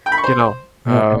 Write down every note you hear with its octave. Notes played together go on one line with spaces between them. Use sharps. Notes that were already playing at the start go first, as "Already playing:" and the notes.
G5
B5
C#6
C5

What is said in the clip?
Genau. Ja.